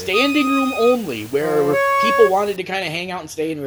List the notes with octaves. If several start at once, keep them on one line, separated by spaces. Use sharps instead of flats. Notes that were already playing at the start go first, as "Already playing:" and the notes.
D#6
F3
C#5